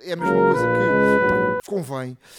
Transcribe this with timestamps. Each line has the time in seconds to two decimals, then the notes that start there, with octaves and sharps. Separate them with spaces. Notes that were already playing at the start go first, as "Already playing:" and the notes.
0.21 C#2 C#3 F#3 A#3 A#4
0.53 A#1 A#2 A#3 B4
0.86 C#2 C#3 G#3
1.19 A#1 G#2 F#3